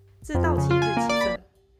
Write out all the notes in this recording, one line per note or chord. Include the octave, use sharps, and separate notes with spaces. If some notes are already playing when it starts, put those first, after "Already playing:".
F2
C#3
F4
G#5
A#3
D5
B5